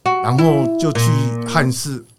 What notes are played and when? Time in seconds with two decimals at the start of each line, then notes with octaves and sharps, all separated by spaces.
0.06 F#4
0.39 E4
0.95 A#2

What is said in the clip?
然后就去汉室。